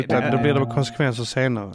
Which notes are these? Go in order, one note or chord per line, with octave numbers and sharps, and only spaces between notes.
A2
A#2